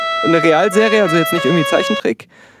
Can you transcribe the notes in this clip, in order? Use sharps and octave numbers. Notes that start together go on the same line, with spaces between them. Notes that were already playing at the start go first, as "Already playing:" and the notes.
Already playing: E5
C#5
E5
C#5